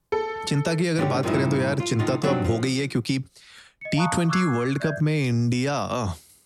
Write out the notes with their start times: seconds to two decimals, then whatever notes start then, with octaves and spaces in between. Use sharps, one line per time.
0.12 A4
0.98 G#2 D3 C#4 G4
1.23 G2 A#2 D#3 F3 D#4 E4
1.80 F4
1.99 A2 D3 D#4 F4
2.23 G2 F#3 C4 D4 D#4
2.44 F3
3.81 D#5 C#7
3.96 F5 A5 A#5 C#6 D#6 F#6
4.29 C#6 D6 E6 F#6 G#6 C7
4.80 D5 E5 G6 G#6